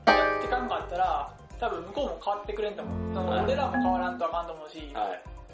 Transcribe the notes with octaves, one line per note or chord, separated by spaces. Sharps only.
D#4 G4 G#4 C5 D5
F2 A3
B3